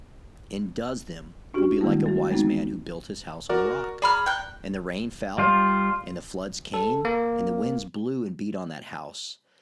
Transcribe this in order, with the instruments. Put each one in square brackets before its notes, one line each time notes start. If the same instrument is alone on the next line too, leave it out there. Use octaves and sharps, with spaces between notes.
[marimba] C#4 D4 F#4 G4
D#3 G3 G#3 A#3 E4
A3 F#4
G#3 A3 B3 C4 D#4
[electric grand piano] F#4 A#4 D5
[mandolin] G#4 B5 F6 [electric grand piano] D5 A#5
[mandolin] G5 F#6
[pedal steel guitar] G3 F4
[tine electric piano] A4
A#3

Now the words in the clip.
and does them will be like a wise man who built his house on the rock. And the rain fell, and the floods came, and the winds blew and beat on that house.